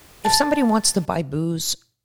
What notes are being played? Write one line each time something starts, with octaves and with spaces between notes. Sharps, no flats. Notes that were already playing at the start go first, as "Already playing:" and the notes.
A5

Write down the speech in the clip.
if somebody wants to buy booze